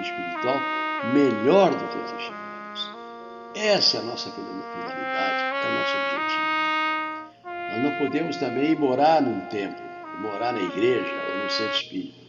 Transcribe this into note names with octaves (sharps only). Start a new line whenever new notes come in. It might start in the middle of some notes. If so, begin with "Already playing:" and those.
Already playing: F4
D#4
C#4
A#3
G#3
A#3
C4
C#4
D#4
F4
F4
F4
D#4
C#4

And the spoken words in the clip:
espiritual melhor do que chegamos. Essa é a nossa finalidade, é o nosso objetivo. Nós não podemos também morar num templo, morar na igreja ou num centro espírita.